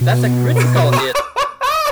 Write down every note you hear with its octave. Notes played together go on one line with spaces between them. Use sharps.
B2